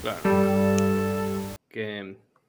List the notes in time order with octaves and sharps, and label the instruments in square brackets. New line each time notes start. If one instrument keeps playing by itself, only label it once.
[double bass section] G2 [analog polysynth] G3 [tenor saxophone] A4